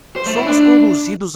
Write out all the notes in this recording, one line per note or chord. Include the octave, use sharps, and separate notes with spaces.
C5
A3
E4
D4